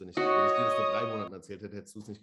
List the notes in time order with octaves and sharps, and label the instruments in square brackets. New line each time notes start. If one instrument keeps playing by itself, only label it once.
[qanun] F#4 [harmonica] C#5 [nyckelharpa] D#5 [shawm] D#6